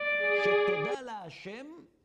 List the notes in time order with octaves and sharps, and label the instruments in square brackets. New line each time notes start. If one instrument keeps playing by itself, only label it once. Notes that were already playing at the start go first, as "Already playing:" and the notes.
Already playing: [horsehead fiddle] D5
[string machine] G#4